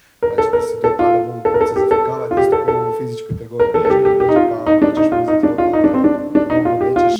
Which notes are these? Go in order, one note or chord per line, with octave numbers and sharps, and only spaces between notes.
A#4
A4
A#4
A4
F4
A4
A#4
A4
G4
A4
F4
G4
A4
A4
A#4
A4
A4
G4
G4
G4
D#4
F4
D#4
D4
D#4
F4
D#4
D4
F4
D#4
D4
C4
D4
D4
D#4
F4
G4
F4